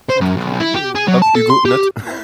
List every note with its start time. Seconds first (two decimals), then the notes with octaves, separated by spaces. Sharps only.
0.09 C5
0.21 F#2
0.37 B1
0.60 E4
0.75 G4
0.95 G#4
1.08 F#3
1.22 A5
1.35 A4
1.50 C6
1.65 G4